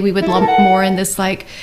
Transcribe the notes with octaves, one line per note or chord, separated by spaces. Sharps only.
E4
A4
A#4
A4
F#5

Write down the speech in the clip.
we would lump more in this like